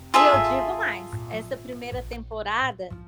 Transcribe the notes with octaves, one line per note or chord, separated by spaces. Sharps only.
F4 G#4 A4 E5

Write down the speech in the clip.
E eu digo mais, essa primeira temporada